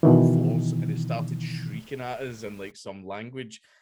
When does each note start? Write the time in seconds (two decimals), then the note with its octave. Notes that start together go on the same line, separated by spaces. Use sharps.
0.03 B2 D#3 E3